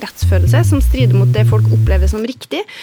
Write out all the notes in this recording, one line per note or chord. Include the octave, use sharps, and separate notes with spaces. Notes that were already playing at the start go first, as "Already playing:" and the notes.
F2
A#2
G2
A#1
B2
A#2
A2
C#2